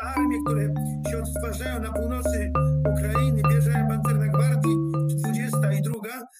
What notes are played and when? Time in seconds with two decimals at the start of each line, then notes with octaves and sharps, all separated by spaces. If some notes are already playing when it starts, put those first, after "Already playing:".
Already playing: D2
0.17 D4
0.46 D3
0.76 A3
1.06 D2
1.36 D2
1.66 D2
1.96 D2
2.26 D2
2.55 D3
2.86 D2
3.15 D3
3.45 D3
3.75 A3
4.05 D3
4.35 D3
4.64 E4
4.94 D3
5.24 A3
5.54 D3